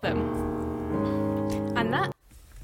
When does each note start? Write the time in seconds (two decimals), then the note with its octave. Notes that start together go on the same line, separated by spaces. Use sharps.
0.03 E1 D#2 D#3
0.90 G#2 D#3 G#3 C#4
1.76 F#2 C#3 F3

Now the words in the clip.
them. And that